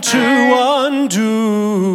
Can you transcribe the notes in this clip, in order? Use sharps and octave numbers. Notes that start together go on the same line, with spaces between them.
A#3
D#3
C#4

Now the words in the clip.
to undo